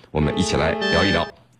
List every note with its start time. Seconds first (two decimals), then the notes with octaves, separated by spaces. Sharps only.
0.21 A3 G#4
0.82 G3 A5 G6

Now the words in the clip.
我们一起来聊一聊。